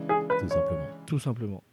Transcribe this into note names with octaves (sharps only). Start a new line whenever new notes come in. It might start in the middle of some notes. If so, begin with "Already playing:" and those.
Already playing: C#3 E3 G#3 D4
G#4
B4
C#5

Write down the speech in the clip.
Tout simplement. tout simplement.